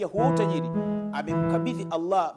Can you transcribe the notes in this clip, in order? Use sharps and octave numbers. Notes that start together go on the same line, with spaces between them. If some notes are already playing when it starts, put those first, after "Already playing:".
E3
G#3
E3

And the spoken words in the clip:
ya huo utajiri amemkabidhi allah